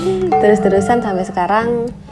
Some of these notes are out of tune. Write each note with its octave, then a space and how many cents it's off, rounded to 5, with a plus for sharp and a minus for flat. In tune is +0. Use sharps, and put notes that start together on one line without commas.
A4 +0 F#5 +35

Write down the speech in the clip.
terus-terusan sampai sekarang